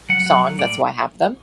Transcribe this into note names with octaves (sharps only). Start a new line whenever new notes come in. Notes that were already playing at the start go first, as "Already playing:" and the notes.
F#3 F#5
F#3 F#5
F#3
A2 D5